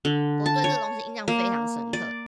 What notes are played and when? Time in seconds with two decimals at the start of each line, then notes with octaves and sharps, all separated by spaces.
0.05 D3
0.46 A5
0.64 C#5
1.28 A#3
1.93 D5